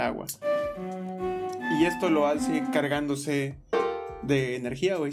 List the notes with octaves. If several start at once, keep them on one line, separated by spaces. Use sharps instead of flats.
D5
F#3
F#4
B3 A5
G#3 C#4
B3 C4
F4 G4 A4 A#4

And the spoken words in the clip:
agua. Y esto lo hace cargándose de energía, güey.